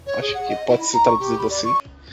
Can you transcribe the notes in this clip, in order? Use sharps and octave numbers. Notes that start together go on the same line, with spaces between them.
C#5
G#4
F#5
D#5
E4
B5
A#5
C#6
G4
B5
D5
C#6